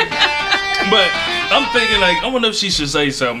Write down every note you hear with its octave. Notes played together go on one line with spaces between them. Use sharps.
D4
G4
E4
F4
G4
A4
A#4
A4
A#4